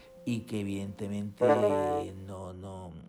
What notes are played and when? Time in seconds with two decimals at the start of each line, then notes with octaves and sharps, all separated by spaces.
1.41 B2
1.48 D3
1.55 B2
1.62 G#3
1.69 D3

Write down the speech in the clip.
y que evidentemente no, no,